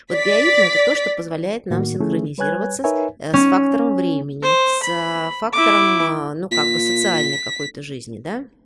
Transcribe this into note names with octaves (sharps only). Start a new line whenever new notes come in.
D5 B6
A2 D#3 A#3 F#4
D3 F3 A3 C#4 E4 G#4
G3 B4 C#5 G#5 F#6 G#6
D#4 A#4 B4 C#5 E5 G#5
C#4
C5
B5
E4 D6
A#2 B6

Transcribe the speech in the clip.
Вот биоритмы– это то, что позволяет нам синхронизироваться с, э, с фактором времени, с фактором, э, ну, как бы социальной какой-то жизни, да,